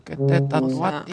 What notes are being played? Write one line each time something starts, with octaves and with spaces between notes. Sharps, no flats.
C#3
C3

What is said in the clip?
qué te tatuaste?